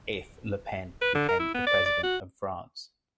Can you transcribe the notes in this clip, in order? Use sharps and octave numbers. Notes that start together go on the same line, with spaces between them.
B4
D3
A#4
E4
B3
D5
D5
F#4